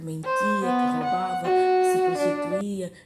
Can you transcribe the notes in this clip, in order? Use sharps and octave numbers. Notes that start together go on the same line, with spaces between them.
C5
B3
F#5
F#4
D4